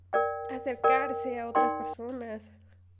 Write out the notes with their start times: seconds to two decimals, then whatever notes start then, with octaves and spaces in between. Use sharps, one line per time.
0.13 A#4 D5 G5
0.84 A#4 D5 G5
1.55 D#4 A#4 D5 G5 C6